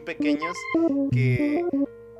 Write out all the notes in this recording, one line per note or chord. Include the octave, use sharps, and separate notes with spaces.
D4
C6
C6
E4
C#4
B2
D4
F4
C#4